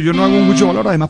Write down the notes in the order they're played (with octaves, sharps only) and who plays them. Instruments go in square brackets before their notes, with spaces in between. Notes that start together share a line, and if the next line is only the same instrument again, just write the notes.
[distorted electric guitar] C4 E5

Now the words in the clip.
yo no hago un juicio de valor, además